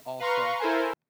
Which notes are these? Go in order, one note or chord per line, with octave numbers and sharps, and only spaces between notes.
B4 F5 A#5 C6 C#6
E4 A4 A#4 C5 G#5